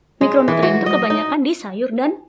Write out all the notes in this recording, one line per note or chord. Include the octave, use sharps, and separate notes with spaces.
G#3
E3
F#4
D#5
D#4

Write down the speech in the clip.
Mikronutrien itu Mhm. kebanyakan di sayur dan